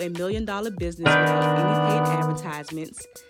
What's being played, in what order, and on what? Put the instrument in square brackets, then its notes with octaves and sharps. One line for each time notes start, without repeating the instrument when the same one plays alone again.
[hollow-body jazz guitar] D#3 [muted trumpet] B3 [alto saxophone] D4 [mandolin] A#4 B4 G6